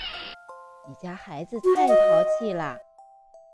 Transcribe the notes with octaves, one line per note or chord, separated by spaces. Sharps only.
F#4
F#5
D#5